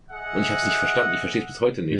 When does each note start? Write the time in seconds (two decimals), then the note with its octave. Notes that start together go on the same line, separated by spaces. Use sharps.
0.11 G#4 D#5 E5 F#5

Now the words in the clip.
und ich habe es nicht verstanden, ich verstehe es bis heute nicht.